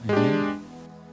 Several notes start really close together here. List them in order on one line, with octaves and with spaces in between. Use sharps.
G#3 G4 D4